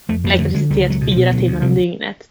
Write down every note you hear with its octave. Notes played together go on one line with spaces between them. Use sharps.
F2 A3
F2 A#3
D3 A3
D3 G#3
C#2 G3
C#2
F#3
B2
F3
B2
D2 F#3
D2
C3 G3